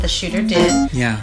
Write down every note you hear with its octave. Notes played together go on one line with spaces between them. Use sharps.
A3
F3 A3
C#4 F5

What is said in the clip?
the shooter did. Yeah.